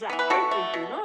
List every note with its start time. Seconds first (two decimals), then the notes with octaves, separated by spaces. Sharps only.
0.10 E3 B3
0.19 B4
0.30 B2 F#4 A4
0.51 A3
0.74 B2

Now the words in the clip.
la equity, ¿no?